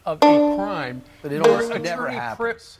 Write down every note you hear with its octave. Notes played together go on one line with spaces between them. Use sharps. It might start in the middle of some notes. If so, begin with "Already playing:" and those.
D4
A#3